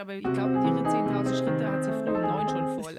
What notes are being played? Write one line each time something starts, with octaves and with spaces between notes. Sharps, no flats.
C3 F#4
C4
G#4
E3
D#4 G#4
C3
C4
D#3
C4
A3
D#4 C5
A4
G#4
D#3 A4
G#4
C4
G#4